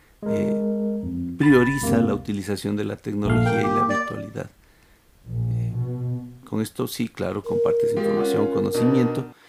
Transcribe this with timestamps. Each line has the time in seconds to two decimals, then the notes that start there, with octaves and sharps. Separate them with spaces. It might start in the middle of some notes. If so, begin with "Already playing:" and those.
0.23 G#3 A#4
1.03 F2
1.42 G1 B5 A6
1.81 C#2 G2 C3 A#3
3.25 A#1 A3 F5
3.46 A#3 G5
3.63 G4
3.90 D5
5.27 A#1
5.72 B2
7.45 A#4
7.97 G#3 F4 G4 A#4
8.17 C#4 F4 F#5
8.74 B2 D4 D#4